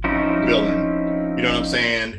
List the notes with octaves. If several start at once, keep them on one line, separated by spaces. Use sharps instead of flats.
F3 C4 C#4 D#4 E4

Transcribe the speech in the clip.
villain. You know what I'm saying?